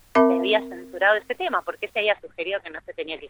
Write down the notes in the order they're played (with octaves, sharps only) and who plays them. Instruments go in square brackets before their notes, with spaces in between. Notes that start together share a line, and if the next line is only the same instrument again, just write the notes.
[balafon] C4 A#4 E5 B5 D6